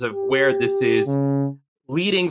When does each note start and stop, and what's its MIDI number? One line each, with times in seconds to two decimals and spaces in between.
0.12 1.02 67
1.05 1.46 49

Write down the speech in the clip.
of where this is leading